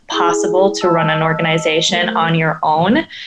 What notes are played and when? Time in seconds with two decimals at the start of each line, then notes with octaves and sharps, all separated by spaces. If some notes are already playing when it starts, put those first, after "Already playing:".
0.12 E4 G#4
0.81 D#5 A5 E6
1.89 F#3 A3 A#4 C5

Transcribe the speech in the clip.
possible to run an organization on your own.